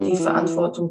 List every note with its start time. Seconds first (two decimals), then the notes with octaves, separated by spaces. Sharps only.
0.01 G2
0.10 F#3
0.20 E3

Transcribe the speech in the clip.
die Verantwortung